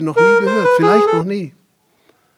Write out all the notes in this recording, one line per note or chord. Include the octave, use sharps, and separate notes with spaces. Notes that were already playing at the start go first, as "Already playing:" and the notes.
A#4
C5
B4
G#4
A4